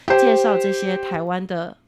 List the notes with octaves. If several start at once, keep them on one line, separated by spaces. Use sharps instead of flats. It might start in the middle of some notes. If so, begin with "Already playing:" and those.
G4 C5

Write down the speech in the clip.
介绍这些台湾的。